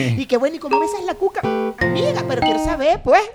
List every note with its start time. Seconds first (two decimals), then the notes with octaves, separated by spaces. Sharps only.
0.71 G#4 A#5
1.43 A3 G4 B4
1.81 A2 C3 F3 A#6
2.42 D#4 G5 F#7